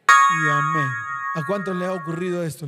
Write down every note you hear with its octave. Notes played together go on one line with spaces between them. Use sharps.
C#6 D#6 F6 G#6 A#6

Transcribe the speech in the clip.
y amén. ¿A cuántos le ha ocurrido esto?